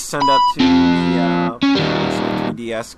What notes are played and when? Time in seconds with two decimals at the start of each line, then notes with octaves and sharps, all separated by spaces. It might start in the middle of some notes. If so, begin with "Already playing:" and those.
0.22 B5
0.60 C4 F4
1.63 C#4
1.75 D#3 G3